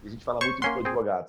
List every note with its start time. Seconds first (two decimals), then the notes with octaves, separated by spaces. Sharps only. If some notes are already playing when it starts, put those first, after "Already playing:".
0.41 C5 C#5 C#6
0.62 A#3 C#4 F#5 C6
0.85 C4 G#4